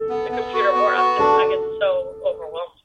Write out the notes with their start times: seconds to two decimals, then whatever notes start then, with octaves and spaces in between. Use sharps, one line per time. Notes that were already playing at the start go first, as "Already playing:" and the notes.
Already playing: A4
0.09 B3
0.31 B3
0.54 F#4
0.75 B3
0.97 F#4
1.19 D4 A4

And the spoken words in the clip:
the computer more, I'm just I get so overwhelmed.